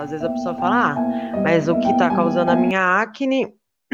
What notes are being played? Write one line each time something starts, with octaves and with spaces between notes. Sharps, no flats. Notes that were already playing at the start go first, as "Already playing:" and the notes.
Already playing: B2 G5
A#3 E4 E5
B2 G5
A#3 E4 G#5
G3 D#5
D#5
A#3 E4
G5
G3 G#5
A#3 E4 G#5